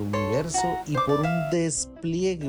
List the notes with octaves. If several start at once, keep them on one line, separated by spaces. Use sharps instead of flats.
A4 C#5 C6
F#4 A#5
C5 D6
D5
E5 F5